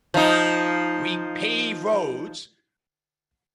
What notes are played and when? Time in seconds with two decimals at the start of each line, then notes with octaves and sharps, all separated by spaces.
0.14 F3 D#4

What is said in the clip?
We pave roads